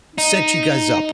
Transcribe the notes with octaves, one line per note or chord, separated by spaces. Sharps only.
D#4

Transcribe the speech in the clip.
set you guys up.